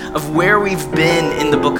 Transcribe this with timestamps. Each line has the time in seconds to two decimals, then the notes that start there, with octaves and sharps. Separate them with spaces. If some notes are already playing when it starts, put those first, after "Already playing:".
Already playing: D#2 D#3 F#3
0.33 D#2 D#3 F#3
0.92 D#2 D#3 F#3 A#4
1.10 B4
1.24 A#4
1.38 A4
1.52 F1 F2 C3 F3 G#4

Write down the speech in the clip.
of where we've been in the book